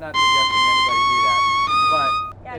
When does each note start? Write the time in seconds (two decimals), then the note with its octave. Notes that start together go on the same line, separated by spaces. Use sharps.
0.15 C6
0.53 C6
0.92 C#6
1.70 D#6